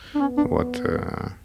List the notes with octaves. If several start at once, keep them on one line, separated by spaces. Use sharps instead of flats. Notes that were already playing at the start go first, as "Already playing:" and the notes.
D4
B3 C#4
D4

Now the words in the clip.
Вот. Э,